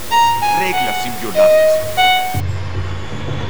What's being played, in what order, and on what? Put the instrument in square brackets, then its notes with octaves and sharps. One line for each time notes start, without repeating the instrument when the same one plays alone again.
[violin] A#5
G#5
F#5
D#5
F#5